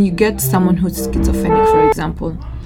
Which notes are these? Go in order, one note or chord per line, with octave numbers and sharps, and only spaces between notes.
C2
C2
C3
C2
C2
C2
C2
C2
C2 A4
C2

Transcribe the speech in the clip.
you get someone who's schizophrenic for example